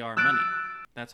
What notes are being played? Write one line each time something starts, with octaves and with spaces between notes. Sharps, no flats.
E6 F#6 A6 D7